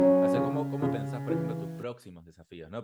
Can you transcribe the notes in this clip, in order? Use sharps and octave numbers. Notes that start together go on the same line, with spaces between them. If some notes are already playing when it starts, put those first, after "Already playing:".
Already playing: F#3 C#4
C#3
C#3
E3